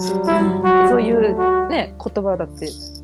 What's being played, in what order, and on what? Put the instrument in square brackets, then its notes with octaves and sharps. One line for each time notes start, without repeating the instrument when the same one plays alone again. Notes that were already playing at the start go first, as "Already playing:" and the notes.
Already playing: [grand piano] F#3
G3
[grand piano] G3 [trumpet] E4
[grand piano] F#3
[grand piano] F#3 [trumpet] F#4
[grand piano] G3
A3
A3
G3
[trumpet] F#4